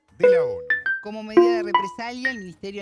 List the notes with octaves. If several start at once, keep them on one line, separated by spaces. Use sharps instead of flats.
B4
A6
G6
F4
B5
A#6